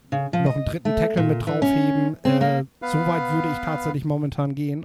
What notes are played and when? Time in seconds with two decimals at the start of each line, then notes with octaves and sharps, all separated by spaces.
0.12 C#3
0.33 F3
0.46 D#5
0.85 A3
1.17 A#2
1.47 E3
1.62 C#4
2.25 C4
2.41 A#3
2.82 B3 B4 F5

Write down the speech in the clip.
noch einen dritten Tackle mit draufheben. Äh, so weit würde ich tatsächlich momentan gehen.